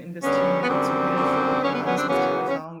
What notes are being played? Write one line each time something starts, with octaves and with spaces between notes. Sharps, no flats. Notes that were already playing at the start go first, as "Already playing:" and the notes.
F#2 D3 G3 B3 C#4
B3
F#2 D3 G3 A#3 C4
F#2 D3 G3
F#2 D3 G3 B3 C#4
B3
B3 C#4
C4 D4
E2 C#3 F#3 A#3 B3 C#4
C#4